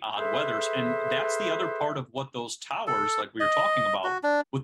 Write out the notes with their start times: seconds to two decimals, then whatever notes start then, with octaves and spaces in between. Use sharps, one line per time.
0.17 G#4 A4 B4 C5 E5
2.87 A4
3.40 D#5
4.04 F#4
4.23 D4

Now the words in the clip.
odd weathers. And that's the other part of what those towers, like we were talking about, with